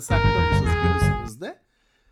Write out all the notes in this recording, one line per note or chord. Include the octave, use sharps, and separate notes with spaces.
G1 G2 A#4
G#1 G#2
E2
G1 G2
E2 G#4
F2
G1 G2